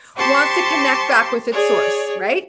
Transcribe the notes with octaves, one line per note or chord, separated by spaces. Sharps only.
G4 C5 A5 C6 C#6
G#4 C#5 D5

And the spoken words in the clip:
wants to connect back with its source, right?